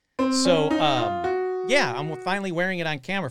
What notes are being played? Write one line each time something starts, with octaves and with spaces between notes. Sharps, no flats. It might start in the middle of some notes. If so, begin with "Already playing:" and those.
C4
C#4
D#4
F4
F#4